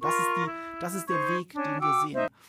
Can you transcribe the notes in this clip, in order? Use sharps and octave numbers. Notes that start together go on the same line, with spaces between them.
F4 A#4 C#6
E4
D#4 C5 C#6 G#6
C#4 D4
F#4 G5 D6 E6
D#4 C5 D#5 E5